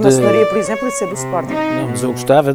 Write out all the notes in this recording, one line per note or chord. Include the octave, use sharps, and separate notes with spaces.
D5
C#5
C3
D#4
B2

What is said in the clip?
maçonaria, por exemplo, e de ser do Sporting, não é? Não, mas eu gostava